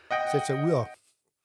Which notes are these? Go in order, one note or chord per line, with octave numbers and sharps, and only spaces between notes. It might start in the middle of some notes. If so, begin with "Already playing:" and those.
D#5 F#5 G5 A#6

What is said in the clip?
sætte sig ud og